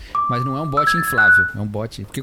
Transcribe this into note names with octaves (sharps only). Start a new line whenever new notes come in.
D6
E6
G#6
A6
G#6
F#6
F#6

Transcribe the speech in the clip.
Mas não é um bot inflável, é um bot. Porque